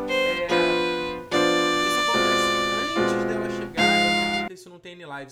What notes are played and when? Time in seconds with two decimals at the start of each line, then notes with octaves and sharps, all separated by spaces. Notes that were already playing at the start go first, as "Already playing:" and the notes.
Already playing: G3 B3 D4
0.09 C5
0.49 F3 B3 D4 F4 B4 C5
1.32 F3 B3 D4 F4 C5 D5
2.14 B2 G#3 C4 F4
2.96 B2 G#3 C4 F4
3.77 G#2 F3 G#3 F5